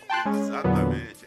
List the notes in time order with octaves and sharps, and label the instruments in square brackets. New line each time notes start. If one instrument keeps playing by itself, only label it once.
[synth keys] G5 A5 C6 F#6
G#3 C#4
E2 A#2 D3 F#3 B3